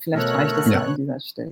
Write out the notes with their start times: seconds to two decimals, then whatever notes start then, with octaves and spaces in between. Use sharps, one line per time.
0.13 B2 A3 A#4 C#5 F#6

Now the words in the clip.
Vielleicht reicht es ja, ja an dieser Stelle.